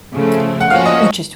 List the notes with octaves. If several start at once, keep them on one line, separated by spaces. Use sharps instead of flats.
C#3 F3 A3
F#5
F3 A#3 C#4 F#4 F5
D#5